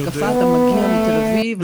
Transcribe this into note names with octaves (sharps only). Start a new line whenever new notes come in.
B3
A3